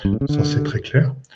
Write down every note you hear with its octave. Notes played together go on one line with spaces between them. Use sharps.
G2
A2
C#3
D3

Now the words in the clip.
ça c'est très clair,